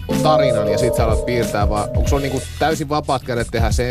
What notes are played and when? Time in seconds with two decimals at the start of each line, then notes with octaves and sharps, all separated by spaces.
0.09 D3 A3 C4 A4 C5
0.28 D#5
0.43 D5
0.57 C5
0.70 A#4
0.84 A4
1.08 A4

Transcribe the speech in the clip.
tarinan ja sit sä alat piirtää, vai onko sulla niinku täysin vapaat kädet tehdä se